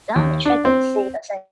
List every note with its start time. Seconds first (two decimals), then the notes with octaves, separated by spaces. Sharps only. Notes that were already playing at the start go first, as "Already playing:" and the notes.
0.16 D#2
0.45 D4
0.65 C4